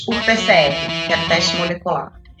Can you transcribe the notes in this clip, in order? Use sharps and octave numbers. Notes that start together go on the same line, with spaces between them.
G#3
A3
F#3
E3
E3
E3
E3
F#3
F#3
E3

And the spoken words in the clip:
por PCR, que era o teste molecular,